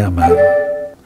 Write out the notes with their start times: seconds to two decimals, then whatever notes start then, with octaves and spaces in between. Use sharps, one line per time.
0.22 G5
0.29 A4
0.36 D5